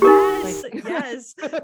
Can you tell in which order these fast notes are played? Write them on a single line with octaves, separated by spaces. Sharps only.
G4 A#4 D#4